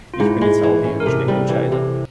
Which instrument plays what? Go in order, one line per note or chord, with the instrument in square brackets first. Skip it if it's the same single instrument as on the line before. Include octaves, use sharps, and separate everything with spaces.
[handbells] F4
[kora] G#2 [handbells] E4
[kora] G#3
E3
C#4
[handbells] A#4
[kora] C3 [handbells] A4
[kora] G3
E3
C3